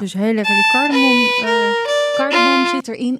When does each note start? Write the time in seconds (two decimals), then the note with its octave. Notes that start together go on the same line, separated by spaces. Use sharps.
0.45 A5
0.92 B4
1.45 A#4
1.87 D5
2.31 F4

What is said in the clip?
Is heel lekker. Die cardamom... Uh, Cardamom zit erin.